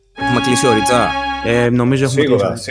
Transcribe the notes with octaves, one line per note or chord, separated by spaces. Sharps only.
C#4 G#5